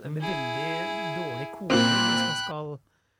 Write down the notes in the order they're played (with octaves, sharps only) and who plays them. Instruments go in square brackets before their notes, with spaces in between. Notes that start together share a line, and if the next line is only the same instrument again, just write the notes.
[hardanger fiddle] E4 G#4
[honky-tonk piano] A#2 A#3 C4 [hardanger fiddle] G5 B5 [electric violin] F#6